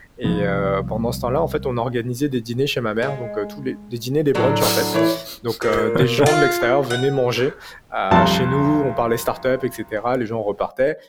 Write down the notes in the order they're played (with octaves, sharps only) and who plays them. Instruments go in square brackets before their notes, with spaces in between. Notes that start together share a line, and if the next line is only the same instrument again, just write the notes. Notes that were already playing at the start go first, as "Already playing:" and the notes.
[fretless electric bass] C2 B2 F3 B3
[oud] G#3
A2 F#3 D4
E3 C#5 D5
[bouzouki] A#2
F4
F#5
[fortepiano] B1 F2 G3 A5